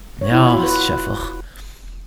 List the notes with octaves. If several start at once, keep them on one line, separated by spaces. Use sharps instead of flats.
C#5
E4
F4
F#4
B4